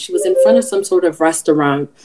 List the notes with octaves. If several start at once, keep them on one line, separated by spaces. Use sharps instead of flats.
G#4
D5
G4
C5